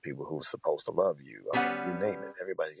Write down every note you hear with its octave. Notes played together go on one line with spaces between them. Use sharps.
G3 B3 C#4 B4 F#5